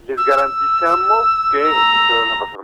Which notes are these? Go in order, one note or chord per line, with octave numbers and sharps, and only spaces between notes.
E6
A#5